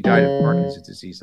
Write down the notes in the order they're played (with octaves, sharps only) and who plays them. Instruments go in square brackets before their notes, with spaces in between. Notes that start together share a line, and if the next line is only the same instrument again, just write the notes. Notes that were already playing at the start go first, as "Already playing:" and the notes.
[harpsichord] C3 [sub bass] F#3
[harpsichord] C#3 [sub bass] F3
[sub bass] D#3
F3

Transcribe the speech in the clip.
died of Parkinson's disease